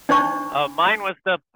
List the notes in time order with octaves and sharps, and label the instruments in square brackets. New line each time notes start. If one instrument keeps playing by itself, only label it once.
[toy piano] D4 D#4 C5 A5 C#6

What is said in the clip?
Uh, mine was the